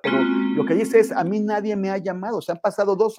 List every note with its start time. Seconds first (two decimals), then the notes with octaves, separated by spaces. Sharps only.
0.04 G#3 A#3 C4 C#4 F4 F#4